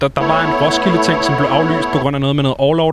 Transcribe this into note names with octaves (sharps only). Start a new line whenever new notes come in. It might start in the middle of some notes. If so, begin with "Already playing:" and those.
A3 B3 E4 C#5